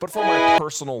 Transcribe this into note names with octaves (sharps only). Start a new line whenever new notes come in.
E4 G#4 B4 D#5 G#5